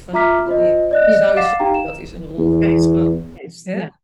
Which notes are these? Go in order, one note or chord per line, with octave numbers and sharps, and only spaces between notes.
F4 E5 A#5 D6 F6 B6
F4 C5 D#5
D5 D#5 F#6
F5 F#5 D6 A6 C7 E7
D#4 G4 F5 G5 A#5
E7
E2